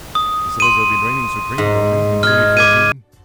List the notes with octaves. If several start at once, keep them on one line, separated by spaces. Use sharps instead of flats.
D#6
C6 D#7
G#2
D#5 F6 G#6
D6 G#6 D#7